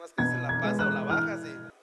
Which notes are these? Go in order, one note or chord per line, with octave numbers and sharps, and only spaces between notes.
B2 G#6
G#6
G#3 B3
F#6
E3 F6